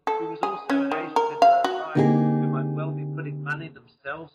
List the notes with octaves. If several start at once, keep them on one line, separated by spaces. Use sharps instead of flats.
A4
G#4
C#4
D#3
A#4
F5
F#4
D3 A#3 C4 D#4 G4 G#4